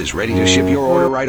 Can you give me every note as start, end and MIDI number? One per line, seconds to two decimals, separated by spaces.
0.25 0.72 42
0.86 1.06 53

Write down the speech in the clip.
is ready to ship your order right